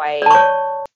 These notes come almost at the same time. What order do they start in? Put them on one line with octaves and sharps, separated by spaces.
D5 A5 C#6 C#5